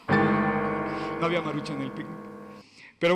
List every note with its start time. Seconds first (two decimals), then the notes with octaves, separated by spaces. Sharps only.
0.09 G1 A2 D#3 G#3 G5 A6